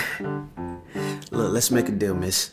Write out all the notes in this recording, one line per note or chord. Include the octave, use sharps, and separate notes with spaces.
D3 G3
F2
D3 G3
D3
F3 C4 F4
D3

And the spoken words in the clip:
Look, let's make a deal, miss.